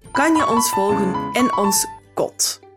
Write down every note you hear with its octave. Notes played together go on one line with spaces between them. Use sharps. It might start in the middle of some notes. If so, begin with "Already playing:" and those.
B5
B5
C#6
A5
B5
A5
E2 C#3 G#3 A5
B5
C#6
B5
A5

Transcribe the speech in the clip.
Kan je ons volgen in ons kot?